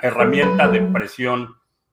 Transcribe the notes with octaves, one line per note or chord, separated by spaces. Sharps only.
G3 A3
F#3
F#3 B4
G3
F#3 A3